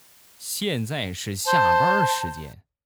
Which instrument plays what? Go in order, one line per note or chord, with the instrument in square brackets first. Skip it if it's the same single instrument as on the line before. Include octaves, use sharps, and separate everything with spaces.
[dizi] C5 [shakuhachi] A5